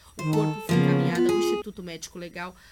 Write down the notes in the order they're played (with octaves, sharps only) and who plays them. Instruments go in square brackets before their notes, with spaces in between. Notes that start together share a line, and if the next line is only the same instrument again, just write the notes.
[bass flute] D#3 [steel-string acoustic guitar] C5
[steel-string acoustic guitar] A4
[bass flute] C#3 [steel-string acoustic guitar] F3 A#3 B3
[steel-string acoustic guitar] B3 [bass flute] F4
[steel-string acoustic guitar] G#4